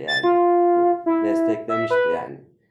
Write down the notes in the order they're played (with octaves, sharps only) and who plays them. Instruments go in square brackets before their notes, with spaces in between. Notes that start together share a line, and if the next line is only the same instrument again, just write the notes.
[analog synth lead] A6
F4
E4
E5
B4